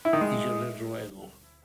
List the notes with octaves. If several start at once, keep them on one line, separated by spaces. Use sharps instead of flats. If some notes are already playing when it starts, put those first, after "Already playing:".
E4
D#3
G#3